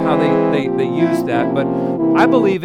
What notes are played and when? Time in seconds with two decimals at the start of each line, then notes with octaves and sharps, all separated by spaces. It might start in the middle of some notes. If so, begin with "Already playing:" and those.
Already playing: E3 G#3 C4
0.26 G#4
0.60 A#2 F3 C4 G4
0.94 E4
1.28 C3 F3 A#3 C#4 E4
1.96 C3 E3 A#3 E4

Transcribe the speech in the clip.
how they, they, they use that, but I believe